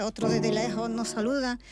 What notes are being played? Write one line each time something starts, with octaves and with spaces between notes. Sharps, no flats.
A#2 D#3 F3 F#3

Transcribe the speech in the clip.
Otros desde lejos nos saludan.